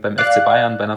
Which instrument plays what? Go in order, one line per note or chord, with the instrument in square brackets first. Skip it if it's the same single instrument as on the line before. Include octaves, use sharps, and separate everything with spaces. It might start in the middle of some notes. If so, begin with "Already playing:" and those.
[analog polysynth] D5 F5 F#6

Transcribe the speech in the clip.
beim FC Bayern, bei einer